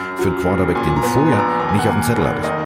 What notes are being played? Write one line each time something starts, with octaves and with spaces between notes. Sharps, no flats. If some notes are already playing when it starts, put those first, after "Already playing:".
Already playing: F#2
F#3
F#1
A#2 G#5
A#5
B3
G#5
A#1
A#5
D#2 A#5
G#5
F#5
A#3 G#5
F1
D#3 D#5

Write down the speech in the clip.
für einen Quarterback, den du vorher nicht auf dem Zettel hattest.